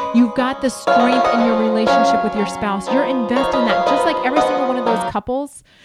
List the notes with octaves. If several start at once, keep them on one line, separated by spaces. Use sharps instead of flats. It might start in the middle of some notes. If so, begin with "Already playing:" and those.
Already playing: G#3 C#4 B4 D#5
G#3 C#4
F3 G#3 B3 C#5 F5
D#5 F#5
C#5 F5
D#5 F#5
F3 G#3
F#3 C#4 C#5 F5
F#3 C#4
F3 B3 D#4
F3 B3 D#4 C#5 F5
B4 D#5
C#5 F5
F3 B3 D#4 B4 D#5
F3 B3 D#4 D#5 F#5
F#3 A#3 D#4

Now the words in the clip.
You've got the strength in your relationship with your spouse. You're invested in that. Just like every single one of those couples